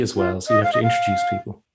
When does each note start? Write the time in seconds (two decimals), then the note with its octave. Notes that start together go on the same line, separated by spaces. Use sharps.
0.16 F4
0.48 D#5
0.63 F5
0.73 D#5
0.83 F5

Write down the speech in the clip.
as well, so you have to introduce people.